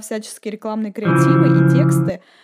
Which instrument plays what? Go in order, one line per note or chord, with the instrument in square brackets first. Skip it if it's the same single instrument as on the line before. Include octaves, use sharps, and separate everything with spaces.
[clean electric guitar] C#3 E3 F3